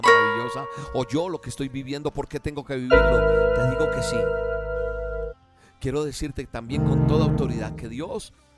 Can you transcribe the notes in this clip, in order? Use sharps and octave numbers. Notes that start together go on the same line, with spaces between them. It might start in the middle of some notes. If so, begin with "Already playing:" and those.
A#4 C#5 B5
G#1 A#4 B4 E5 F6
C2 F2 C3 D#3 A3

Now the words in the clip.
maravillosa? ¿O yo lo que estoy viviendo, por qué tengo que vivirlo? Te digo que sí. Quiero decirte también con toda autoridad que Dios